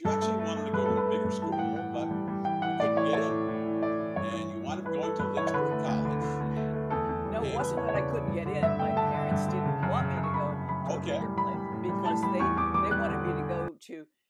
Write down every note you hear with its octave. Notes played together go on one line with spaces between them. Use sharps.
G2 A4
A3
A3
A3
G2 B4
G2 A4
B4
A3
G2
E3 A5
G5
A2 F#5
A2 F#5
E3
G3
G3
E3 G5
E3 F#5
A2 D5
E3 C#5
A3 C#5
A2
A2
E3
A3 D5
E3
G2 C#5
E3
E3
G2
E3 B4
E3 A4
G2 B4
E3 C#5
C#5
D3 B4
A3
D2
D3
D3
D2
A3
A3
E2 A4
E2
G3
C#3
E2 B4
E2 C#5
C#5
C#3 D5
E2
G2
D3
G2 E5
A3 G5
D3 A5
D3
G2
D3
C#3
F#2
C#3
F#2
C#6
F#2 B5
F#2
F#2 B5
F#2
A2
G3
G3 B5
G3
A2
G3
A2 A5
G3 B5
E2 C#6
E2 D6
G3 D6
G3 F#6
D3
D3